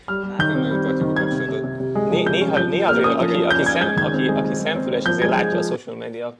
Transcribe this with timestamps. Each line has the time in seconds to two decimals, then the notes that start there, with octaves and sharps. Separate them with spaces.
0.08 G3 F6
0.23 G3
0.39 D#3 G6
0.54 C4
0.71 G3
0.86 C4
1.01 D#3
1.16 G3 G#6
1.32 C3
1.49 C3
1.64 C3
1.80 C3
1.95 G#3
2.11 F3
2.25 C3 G6
2.41 C#4
2.57 F3 G6
2.72 F3
2.88 A#3 F6
3.04 C#4 D#6
3.20 F3
3.35 F3
3.50 C#4 G6
3.66 C#4 G#6
3.81 G#3 G6
3.97 D#3 G#6
4.13 C4
4.29 G#3
4.43 G#3
4.59 G#3
4.75 C4
4.91 C4
5.06 F3 G6
5.22 G#3 G#6
5.37 G#3
5.52 F3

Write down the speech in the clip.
Hát nem nagyon tartjuk a kapcsolatot. Né, néha, néha azért, aki, aki, szem, aki, aki szemfüles, azért látja a social media